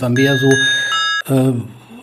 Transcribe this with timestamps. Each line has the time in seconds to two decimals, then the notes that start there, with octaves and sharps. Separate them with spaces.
0.16 G#6
0.51 G#6
0.92 E6